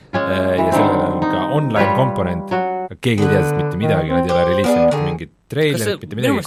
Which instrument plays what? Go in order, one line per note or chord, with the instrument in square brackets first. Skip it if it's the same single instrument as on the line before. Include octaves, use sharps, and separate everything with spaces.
[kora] G#3 C#4 F4
E3
D3 D#3 G3 C4
D#4
G3 F4 B4 C#5
F#3 F#4
[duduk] D3 [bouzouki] B3 B4
[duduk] D#3
C4
[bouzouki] G4 [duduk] C5
[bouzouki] F3 D4 G#4 [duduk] B3
[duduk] D3 [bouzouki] D#3 G#4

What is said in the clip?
ja sellel on ka online komponent, keegi ei tea sellest mitte midagi, nad ei ole reliisinud mitte mingit treilerit, mitte midagi,